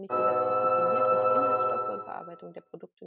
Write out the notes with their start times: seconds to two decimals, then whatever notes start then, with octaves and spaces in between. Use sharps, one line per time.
0.10 G#2 B2 E6